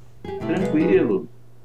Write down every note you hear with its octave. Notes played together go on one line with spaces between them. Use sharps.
G4 G#4
A2 C3 A3 E4
C3 G#3 G#4 A4 B4 F5
F3 C#4 D#4 B4
B2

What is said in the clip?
tranquilo,